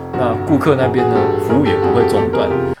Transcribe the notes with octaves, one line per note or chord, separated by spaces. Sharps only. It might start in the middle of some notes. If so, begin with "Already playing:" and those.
Already playing: F1 F2
G1 F#4
F#2
A1 F#4 G#4
F#4 G#4
G2 G4 A4
G1 G#4 A#4
G4 A4
F2 F#4 G#4
G4 A4
E2 G4 A4
G#4 A#4
C3 F4 G4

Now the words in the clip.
那顾客那边呢，服务也不会中断